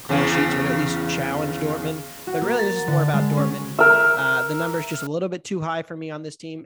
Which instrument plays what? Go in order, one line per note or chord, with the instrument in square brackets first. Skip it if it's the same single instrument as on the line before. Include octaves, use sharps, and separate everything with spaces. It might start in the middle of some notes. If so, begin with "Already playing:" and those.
[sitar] E2 C#3 C#4
[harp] F#4
A#3
A6
D3
G#3
C#4
[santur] A#4 E5